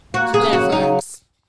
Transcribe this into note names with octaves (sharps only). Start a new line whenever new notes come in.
A#3 F#4
C#3 G#4
F#3 F#4
C#3 D#4